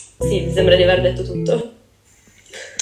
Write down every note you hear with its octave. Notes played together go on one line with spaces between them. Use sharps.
C2 C3 E3 B4
A1 G#2 E3 A4
B1 B2
E3